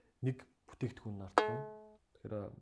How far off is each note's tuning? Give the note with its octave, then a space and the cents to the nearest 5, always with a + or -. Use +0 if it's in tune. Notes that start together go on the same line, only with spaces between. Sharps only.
A3 -45